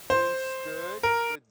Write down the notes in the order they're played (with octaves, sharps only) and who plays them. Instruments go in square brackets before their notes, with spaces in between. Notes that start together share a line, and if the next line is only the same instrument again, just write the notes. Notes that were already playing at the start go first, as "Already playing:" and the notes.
[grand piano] C5
A#4